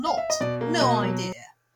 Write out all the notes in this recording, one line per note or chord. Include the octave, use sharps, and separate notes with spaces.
F5
E5
D#5
B2 D5
A#3
B2 D#5
F#3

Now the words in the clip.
not. No idea.